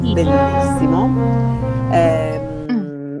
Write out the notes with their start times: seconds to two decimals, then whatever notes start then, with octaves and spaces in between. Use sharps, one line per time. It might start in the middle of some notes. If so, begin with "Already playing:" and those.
Already playing: F2 C#3
0.30 C#4
0.73 C2 C3 C4
1.16 A#3
1.59 C2 A#2 C4
2.03 C#4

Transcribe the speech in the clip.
sì. bellissimo eh, mm.